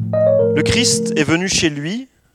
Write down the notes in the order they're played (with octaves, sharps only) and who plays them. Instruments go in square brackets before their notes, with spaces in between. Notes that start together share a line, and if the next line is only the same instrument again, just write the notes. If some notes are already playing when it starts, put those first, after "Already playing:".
Already playing: [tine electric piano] A2 F3 A3
D#5
C#5
A2 F3 A3 A#4
C#3 F3 A3